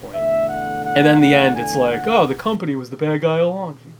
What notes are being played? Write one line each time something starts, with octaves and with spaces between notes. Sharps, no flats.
E2 D3 A3 E5
F#5
F#5
F#5
G#5
F#5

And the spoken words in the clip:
point, and then the end. It's like, oh, the company was the bad guy all along.